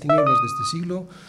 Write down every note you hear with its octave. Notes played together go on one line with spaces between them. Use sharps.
E5
D5
D#6